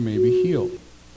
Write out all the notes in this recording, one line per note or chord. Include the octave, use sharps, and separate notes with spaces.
F#4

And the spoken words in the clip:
may be healed.